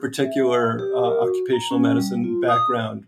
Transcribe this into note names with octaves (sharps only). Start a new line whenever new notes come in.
E5
G4
A#4
F#4
A#5
C#4
G3
F4
D#6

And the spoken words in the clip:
particular uh, occupational medicine background